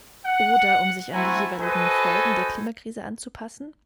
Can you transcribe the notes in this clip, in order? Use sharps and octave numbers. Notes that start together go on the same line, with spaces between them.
F#5
A3 C4 E4 F#4 G#5 A#5
F#4 A4 B4 C5 D#5 G#5